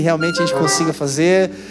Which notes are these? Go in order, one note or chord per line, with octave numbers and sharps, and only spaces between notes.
F6
C5
C#3
G4
E3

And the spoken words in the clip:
realmente a gente consiga fazer